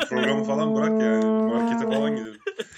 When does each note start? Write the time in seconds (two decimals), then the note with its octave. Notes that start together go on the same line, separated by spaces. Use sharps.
0.12 A3
0.45 A3
1.48 A#3
1.83 A3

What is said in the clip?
Programı falan bırak yani. Markete falan gidelim.